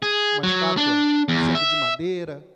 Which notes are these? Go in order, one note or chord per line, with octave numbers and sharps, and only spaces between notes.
G#4
F#3
D4
E2
E5